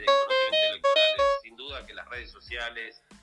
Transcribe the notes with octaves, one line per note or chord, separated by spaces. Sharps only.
C#5
C5
D#5
C#5
D#5
C#5